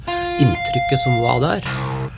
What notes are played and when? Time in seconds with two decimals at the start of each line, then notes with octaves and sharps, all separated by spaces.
0.08 F4
0.55 F5
1.66 C2